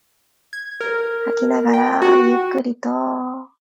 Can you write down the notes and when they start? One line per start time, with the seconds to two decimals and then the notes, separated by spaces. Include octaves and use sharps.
0.53 G#6
0.81 A#4
1.73 G5
2.02 F#4